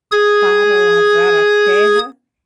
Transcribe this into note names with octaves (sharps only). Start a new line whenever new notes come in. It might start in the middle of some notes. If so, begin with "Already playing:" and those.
G#4 D#6 G#6